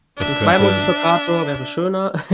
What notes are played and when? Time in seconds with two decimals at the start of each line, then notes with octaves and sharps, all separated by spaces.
0.17 D4 E5